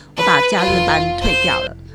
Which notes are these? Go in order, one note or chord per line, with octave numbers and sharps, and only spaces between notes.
B4
F4
C5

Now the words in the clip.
我把假日班退掉了。”